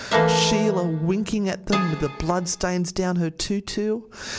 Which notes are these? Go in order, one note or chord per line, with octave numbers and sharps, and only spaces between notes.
E3 A3 A#3 E5
G#4 A5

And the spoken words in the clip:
Sheila winking at them with the bloodstains down her tutu.